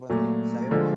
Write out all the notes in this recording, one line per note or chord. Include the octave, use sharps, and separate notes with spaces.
A#2 F#3 A3
D3 F3 G#3